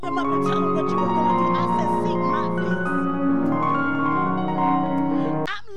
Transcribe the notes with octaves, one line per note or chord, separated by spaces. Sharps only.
C#3 C6
C#3
C#6
F#3
C#3 D#6
F#3
F#3
A#2 C#6
A#5
A#2
A#5
C4
F3 C6
A#2 C6
A#2 A#5
G#3 A#5
F3
A#5
F3
G#3 C6
F3 C#6
F3
F#3 F#6
F#3 F#6
C#4 D#6
C#4
C#4
A#2
D#3
C#4 C6
C#6
C#4 F6
D#3
D#3 C#6
C6
F#3 F#5
D#3 F#5
D#3 F#5
A#5
C#4 C6
D#3
C#4
D#3
D#3
D#3